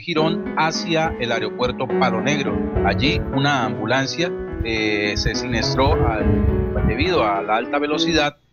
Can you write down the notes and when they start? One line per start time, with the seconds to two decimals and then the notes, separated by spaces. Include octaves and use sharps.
0.17 F#3 G#3
0.46 B3
0.75 G#2
1.04 A3
1.32 F#3
1.61 G#2
1.90 F#2 F#3
2.18 F#2 G#3
2.47 D3 G#3
2.76 F#3 E4
3.04 A2 D3
3.33 C#3 B3
3.62 B2 B3
3.91 B3
4.19 F#3
4.48 E3
4.76 E3
5.05 G#3
5.34 B2 B3
5.62 C#3 E4
5.91 D3 E3
6.20 D3 G#3
6.48 F#3
6.78 E2
7.06 E3
7.35 G#4
7.63 D4
7.92 E3 C#4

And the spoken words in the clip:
Girón hacia el aeropuerto Palo Negro. Allí una ambulancia eh, se siniestró al, debido a la alta velocidad